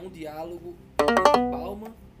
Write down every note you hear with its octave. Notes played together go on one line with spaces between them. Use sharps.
D3
A#3
F#3
D4
B3